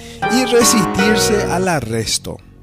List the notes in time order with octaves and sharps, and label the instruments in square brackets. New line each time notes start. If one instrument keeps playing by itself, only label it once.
[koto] G3 [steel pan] G#4 G5
[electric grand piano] G#2 D4 C#6 [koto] F4 F#4
[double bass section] B1 B2 F#3 [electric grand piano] A#4 [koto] B4 [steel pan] F#5 E6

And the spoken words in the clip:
y resistirse al arresto.